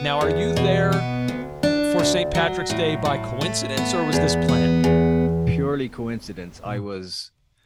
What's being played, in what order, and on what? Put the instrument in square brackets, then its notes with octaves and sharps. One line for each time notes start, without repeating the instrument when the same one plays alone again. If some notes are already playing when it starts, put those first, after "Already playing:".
Already playing: [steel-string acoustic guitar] B3
E2
B2
B3
D2
D4
D2
F#3
A2
A2
A3
B3
E2
B3
E2